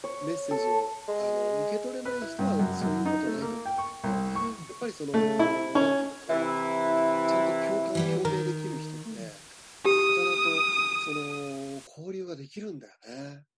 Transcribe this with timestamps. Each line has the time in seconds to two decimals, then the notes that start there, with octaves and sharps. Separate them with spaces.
0.04 C#5
0.51 A4
1.08 G#3
2.05 B4
2.21 E4
2.39 G2
2.59 F#2
2.82 F#2
3.06 D#4
3.27 A3
3.42 A#3
3.66 G5
3.78 C#6
4.04 C2
4.35 C#6
5.14 A3
5.39 E4
5.75 C#4
6.29 C3 E3 E4
7.95 E3 G3 B3
8.25 D#3 A#4
9.85 G4 D#6